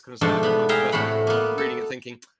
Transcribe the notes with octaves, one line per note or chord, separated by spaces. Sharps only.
G#2 B2 F3 A3 D4
B3 B5
G#4 E5 F5 G5 A#5
A2 C3 A3 F#4 B5
A#3 B3
A4